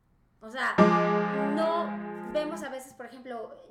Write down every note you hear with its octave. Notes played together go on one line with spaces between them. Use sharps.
F3 G#3 D6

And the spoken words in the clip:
O sea, no vemos a veces, por ejemplo,